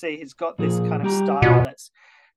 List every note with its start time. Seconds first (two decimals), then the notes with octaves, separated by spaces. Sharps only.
0.59 A#2 F3 G#4
1.03 G3 G4 A#5
1.42 B2 F4 F#4